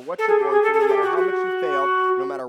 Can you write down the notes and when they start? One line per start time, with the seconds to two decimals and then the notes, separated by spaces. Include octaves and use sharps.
0.18 A4
0.28 G#4
0.39 G4
0.51 G#4
0.62 A4
0.74 A4
0.80 G#4
0.88 G4
1.02 F#4
1.17 F#4